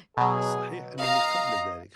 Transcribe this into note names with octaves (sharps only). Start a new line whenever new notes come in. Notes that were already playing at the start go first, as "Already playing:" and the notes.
B2 F#3 G#4
D#5 F5 A#5